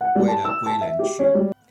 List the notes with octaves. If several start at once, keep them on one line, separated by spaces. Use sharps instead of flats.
F#5
G3
A5
E6
A5
E5
G4
C#4
G3